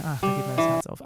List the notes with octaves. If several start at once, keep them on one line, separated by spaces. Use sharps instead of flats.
G3
E3